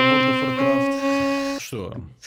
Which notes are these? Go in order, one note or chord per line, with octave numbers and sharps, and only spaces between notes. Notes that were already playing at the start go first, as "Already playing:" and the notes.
Already playing: C4
C#4
C#4